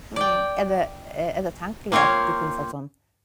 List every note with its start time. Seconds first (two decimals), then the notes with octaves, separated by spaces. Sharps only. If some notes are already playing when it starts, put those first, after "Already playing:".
0.16 D5 G5
1.92 A#3 C4 F4 A#4 C#5